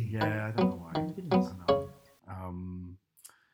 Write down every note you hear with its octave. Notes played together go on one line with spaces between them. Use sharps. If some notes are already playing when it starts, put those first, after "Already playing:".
D#3 B4
F#3 B3
D#3
F#3 B3
C#3 C#5